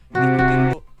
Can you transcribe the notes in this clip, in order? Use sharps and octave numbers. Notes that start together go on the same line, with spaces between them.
C3 F#4
F#4